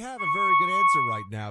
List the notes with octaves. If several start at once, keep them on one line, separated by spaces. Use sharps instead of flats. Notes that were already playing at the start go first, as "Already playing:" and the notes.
C#6